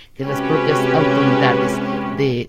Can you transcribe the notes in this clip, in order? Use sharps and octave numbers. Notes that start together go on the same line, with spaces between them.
C3 G#3 C#4 F#4 G4 B4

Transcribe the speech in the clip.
que las propias autoridades de